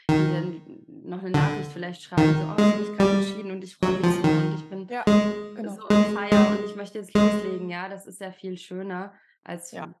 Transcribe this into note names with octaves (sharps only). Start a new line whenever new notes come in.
D#3
D3
D#3
G#3
G3
F#3
F3
D#3
G#3
G#3
G#3
G#3